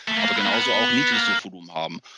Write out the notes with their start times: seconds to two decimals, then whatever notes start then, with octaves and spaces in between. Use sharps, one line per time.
0.08 A3
0.16 A#3
0.35 B3
0.45 A#3
0.53 B3
1.12 A#3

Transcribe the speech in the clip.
aber genauso auch niedriges Suchvolumen haben.